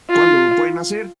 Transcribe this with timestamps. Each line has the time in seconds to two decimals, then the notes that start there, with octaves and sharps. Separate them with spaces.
0.10 F4